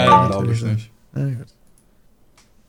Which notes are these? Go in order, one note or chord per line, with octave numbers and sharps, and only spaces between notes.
A5 D6